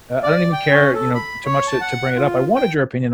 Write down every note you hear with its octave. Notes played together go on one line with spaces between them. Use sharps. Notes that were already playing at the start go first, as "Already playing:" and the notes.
D5
G5
C#4
A4
B5
C#5
A5
F#5
F4
G5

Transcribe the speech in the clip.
Uh, I don't even care you know too much to, to bring it up. I wanted your opinion.